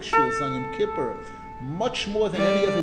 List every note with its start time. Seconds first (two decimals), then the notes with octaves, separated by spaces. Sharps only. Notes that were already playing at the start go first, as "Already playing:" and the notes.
0.13 A4
2.34 G3 D5